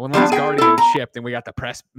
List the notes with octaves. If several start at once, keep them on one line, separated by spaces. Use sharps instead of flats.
F3 G3 B3 D4
G#4 G5
E4 A4
A#5